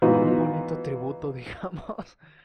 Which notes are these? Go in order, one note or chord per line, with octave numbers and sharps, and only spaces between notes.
E3 B3 D#4 F4 F#4